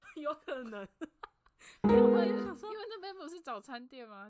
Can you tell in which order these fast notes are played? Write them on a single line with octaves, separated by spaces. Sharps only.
G#3 A#4 B3